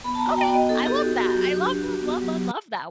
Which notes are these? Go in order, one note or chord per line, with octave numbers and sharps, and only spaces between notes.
B3 B5
A5
A#5
F#4
G5
B3
D#5
D#4 A4
G4
B3
F#4
F#4
G4
F#3
D4
F#4
B3
F#3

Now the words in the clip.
Okay, I love that. I love, love, love, love, love that.